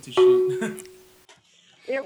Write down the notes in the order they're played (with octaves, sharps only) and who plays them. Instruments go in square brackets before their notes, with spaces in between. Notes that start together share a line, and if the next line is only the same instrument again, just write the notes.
[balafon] F#4